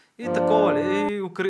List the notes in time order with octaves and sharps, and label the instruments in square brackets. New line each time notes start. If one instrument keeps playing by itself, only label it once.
[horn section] G2 F3 A#3 D4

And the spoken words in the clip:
и такова ли, и укра...